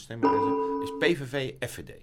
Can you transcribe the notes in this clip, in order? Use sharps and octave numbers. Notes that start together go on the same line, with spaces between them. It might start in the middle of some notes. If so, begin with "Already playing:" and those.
C#4 A4 B5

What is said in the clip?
stemwijzer, is PVV-FVD.